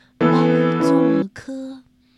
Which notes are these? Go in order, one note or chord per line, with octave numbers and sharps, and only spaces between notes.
E3 B3 A4
E3 C#4 E4